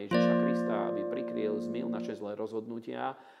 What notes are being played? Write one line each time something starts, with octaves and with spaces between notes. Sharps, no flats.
F3 A#3 F4 C5 D5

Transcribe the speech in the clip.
Ježiša Krista, aby prikryl, zmil naše zlé rozhodnutia